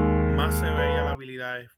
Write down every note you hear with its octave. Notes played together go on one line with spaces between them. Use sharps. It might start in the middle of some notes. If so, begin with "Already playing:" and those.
Already playing: D#2 D#3 G#3 A#4
B4